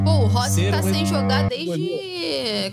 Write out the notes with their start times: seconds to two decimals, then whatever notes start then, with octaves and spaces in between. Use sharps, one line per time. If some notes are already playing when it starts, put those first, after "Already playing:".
Already playing: G2
0.42 G2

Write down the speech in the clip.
Pô, o Rossi tá um... sem jogar desde.